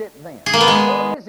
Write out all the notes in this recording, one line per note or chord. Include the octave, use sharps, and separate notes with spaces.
G#4
A#3
B3
G#3